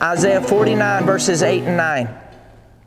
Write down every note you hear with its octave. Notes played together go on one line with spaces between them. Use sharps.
F2 C3 F3 B3 F5
F5
B4
B2 G3 C4 D#4
D3 F3 B3 D#4
B2 G3 B3 G#4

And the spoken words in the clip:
Isaiah 49, verses 8 and 9.